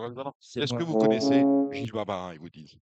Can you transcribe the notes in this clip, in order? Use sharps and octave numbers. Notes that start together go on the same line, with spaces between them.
A2
C#3